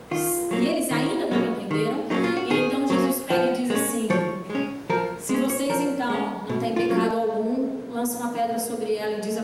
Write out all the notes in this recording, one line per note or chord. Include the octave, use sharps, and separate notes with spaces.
D#3 F4
F#3 A#3 C#4
D#3
F#3 A#3 C#4
D#3
F#3 A#3 C#4 D#4
F4
F#4
D#3 G#4
F#3 A#3 C#4
F3
G#3 C#4
F3 C#5
G#3
C#4
F3 A#4
G#3 C#4
C#5
F3 A#4
G#3 C#4
B2
F4
F#3 A#3 C#4